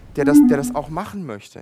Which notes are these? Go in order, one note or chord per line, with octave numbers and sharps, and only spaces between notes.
C#4
D4
B3